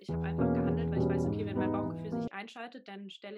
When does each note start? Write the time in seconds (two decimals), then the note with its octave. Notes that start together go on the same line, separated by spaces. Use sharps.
0.09 E2
0.38 B2 A#3 C#4
0.67 E2
0.96 B2 G3 C#4
1.25 G#2
1.54 G3 B3 D#4
1.83 E3
2.12 A#3